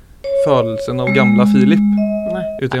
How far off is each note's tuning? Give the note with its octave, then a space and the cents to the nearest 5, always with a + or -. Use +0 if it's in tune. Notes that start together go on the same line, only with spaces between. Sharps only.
C#5 -10
G#3 -15
D#5 +40